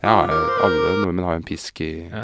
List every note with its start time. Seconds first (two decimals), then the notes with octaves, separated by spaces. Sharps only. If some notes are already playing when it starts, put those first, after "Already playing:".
0.04 F4 D6
0.31 A#4
0.48 C5
0.59 A#4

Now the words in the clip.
Ja, eh, alle nordmenn har jo en pisk i ja.